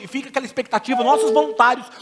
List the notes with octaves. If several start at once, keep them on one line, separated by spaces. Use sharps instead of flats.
F#5
D#5
A4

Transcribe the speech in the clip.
E fica aquela expectativa. Nossos voluntários